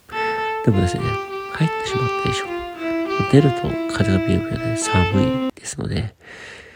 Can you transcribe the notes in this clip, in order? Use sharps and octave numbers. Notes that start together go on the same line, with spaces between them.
A4
F4
G4
G4
A4
G4
F4
E4
G4
F4
E4
E4
E4
A4
C4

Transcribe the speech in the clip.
でもですね、入ってしまった以上、出ると風がビュービューで寒いですので、